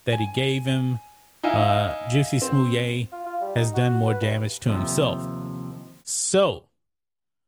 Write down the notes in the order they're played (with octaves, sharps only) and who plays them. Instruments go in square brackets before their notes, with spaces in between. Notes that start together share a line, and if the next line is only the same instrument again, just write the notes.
[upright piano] G#5
D#4 E4 F5 G#5
C4
[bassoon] F4
F4
G3
D#4
F#4
B4
G2
[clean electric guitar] D#2 C3 F3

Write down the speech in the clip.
that he gave him, uh, Jussie Smollett has done more damage to himself. So,